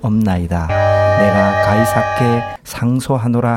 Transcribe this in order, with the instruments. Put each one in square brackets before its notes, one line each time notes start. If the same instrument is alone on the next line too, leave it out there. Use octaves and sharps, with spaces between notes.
[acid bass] G2 [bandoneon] D5 G5 G#5 [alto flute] D#5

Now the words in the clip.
없나이다. 내가 가이사께 상소하노라